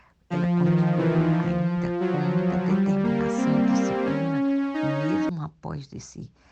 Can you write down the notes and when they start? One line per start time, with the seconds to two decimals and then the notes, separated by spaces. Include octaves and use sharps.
0.30 F3
0.64 D#3
0.98 E3
1.33 F3
2.01 F#3
2.69 G3
3.03 A#3
3.37 C4
3.71 C4
4.06 C#4
4.74 D#4